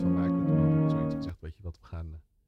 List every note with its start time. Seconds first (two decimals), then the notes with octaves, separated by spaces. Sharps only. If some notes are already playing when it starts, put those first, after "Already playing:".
Already playing: F2 F3 A#3 C#4
0.41 D#2 D#3 A#3 C#4